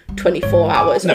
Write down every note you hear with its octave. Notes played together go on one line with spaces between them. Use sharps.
G3
G#2 E3 C#5
E2 G#5 D6